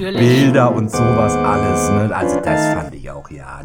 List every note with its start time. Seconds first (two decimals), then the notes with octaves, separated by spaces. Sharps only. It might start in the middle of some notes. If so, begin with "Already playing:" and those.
0.15 B2 F3 A3 A#3 E4
0.93 D#2 G#3 B3 C5 F#5 D6
2.21 F3 C#4 D4 F4 B4
2.47 D#3 A3 D#4 F5 A5